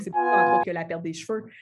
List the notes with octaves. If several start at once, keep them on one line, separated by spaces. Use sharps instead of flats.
B3 F4 G#5